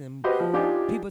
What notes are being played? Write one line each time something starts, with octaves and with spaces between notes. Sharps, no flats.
F#4 G4 B4 C5 D#5
F3
D4 D#4 F4 G4 G#5